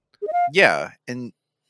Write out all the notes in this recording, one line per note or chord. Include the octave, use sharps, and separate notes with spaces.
G#4
D#5
F5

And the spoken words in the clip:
yeah, and